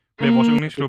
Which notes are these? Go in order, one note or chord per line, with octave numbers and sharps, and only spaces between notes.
A#3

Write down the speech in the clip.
med vores Det yndlingsklub?